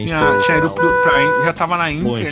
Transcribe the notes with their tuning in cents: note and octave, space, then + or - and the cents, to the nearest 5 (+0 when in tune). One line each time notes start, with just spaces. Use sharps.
B4 +0
B4 +5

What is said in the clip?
Em tinha, ido pro, pra, já tava na Inter, Longe.